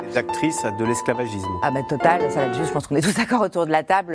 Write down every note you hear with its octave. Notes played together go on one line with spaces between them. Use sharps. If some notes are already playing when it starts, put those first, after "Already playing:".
Already playing: F3 B3 D4 F4
A5
A5
B5
A5
B5
A5
F#3 A3 C#4 F4 F5
A4
F#4
G#4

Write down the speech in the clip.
Des actrices de l'esclavagisme. Ah ben total, ça là-dessus, je pense qu'on est tous d'accord autour de la table.